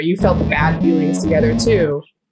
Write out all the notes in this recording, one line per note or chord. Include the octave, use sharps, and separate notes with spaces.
A#1 D#2 G#3
G1 E3
F#3 C#4
E2 G2
G#1 A2 A#3
G#1 A2